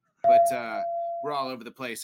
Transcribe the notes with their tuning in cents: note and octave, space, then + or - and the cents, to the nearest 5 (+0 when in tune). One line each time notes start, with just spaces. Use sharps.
F5 -40